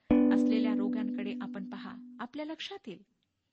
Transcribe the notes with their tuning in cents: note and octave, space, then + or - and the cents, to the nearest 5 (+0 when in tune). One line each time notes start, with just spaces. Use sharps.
B3 +0 D4 +0